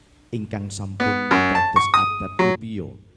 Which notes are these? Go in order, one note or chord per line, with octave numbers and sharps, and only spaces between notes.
B3
F#2
A5
C#6
D#6
F#3